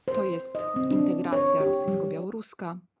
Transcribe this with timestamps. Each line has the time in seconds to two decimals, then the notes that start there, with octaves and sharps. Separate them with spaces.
0.08 C5
0.55 D#5
0.76 C4
0.91 D4
1.33 C#5
1.60 G4
1.88 G3